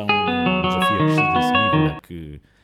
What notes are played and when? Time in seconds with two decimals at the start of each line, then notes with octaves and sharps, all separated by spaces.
0.09 G#4
0.28 B3
0.46 F#3
0.64 F#3
0.82 C#5
1.00 D#3
1.18 F#4
1.36 B3
1.55 C#5
1.73 D#3